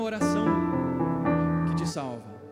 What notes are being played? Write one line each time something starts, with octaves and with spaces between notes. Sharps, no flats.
F2 D4
F2 E4
C3
E3
E2 D4